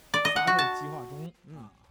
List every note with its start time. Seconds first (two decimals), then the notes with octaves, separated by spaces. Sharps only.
0.14 D5
0.25 D#5
0.36 F#5
0.47 F#4
0.59 A5